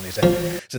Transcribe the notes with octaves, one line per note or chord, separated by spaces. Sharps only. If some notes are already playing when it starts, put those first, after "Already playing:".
F3